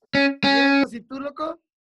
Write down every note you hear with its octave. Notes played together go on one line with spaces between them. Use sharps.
C#4
C#4